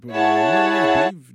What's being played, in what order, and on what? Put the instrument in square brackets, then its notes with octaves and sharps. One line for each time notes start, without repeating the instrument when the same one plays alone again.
[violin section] E4 G#4 C#5 F#5 A5